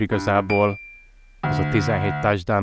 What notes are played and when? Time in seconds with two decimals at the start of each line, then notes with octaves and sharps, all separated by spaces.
0.11 G2
0.50 D7
1.43 D2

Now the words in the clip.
igazából az a 17 touchdown